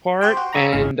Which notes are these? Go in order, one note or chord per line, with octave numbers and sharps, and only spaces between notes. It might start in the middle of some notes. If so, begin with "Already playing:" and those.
G4 C5 G5
F#4
A#5 B5 C#6 D#6 E6 G#6
G#1 A2 C#3 G#3 F5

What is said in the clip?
part and